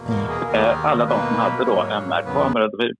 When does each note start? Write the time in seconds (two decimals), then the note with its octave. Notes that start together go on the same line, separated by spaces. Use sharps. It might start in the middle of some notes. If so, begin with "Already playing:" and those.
Already playing: E2 B2 A#3
0.10 A#4
0.29 G#4
0.49 D#2 D#3 A#3 A#4
1.07 B2 A#3 B4
1.66 G#2 F#3 A#3 C#5
2.25 E2 C#3 F#3 B3 B4